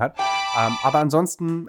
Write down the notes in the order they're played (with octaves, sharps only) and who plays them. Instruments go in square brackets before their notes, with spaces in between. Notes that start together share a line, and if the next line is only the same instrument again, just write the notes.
[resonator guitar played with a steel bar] G5 [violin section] A5 B5 D6